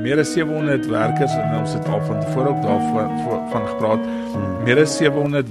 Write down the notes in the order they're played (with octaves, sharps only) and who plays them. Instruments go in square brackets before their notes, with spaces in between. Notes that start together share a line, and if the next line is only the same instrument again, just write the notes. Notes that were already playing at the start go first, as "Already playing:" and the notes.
Already playing: [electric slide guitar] D#4
B3
D#4
[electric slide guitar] D#3 [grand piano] F#5
[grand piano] E5
[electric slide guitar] D#3
[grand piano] B4
[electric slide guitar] D#3 [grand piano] C#5
[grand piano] E5
[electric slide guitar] D#3
[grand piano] F#5
[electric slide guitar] A#3 [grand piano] F#5
[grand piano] F#5
[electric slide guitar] A#3
[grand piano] E5
[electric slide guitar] B4 [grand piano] C#5
[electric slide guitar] A#3
[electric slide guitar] C#3 [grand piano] C#5
[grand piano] D#4
[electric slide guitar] C#3
[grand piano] C#4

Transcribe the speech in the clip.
meer as 700 werkers en ons het al van tevore ook daarvan van gepraat. Hmm. Meer as 700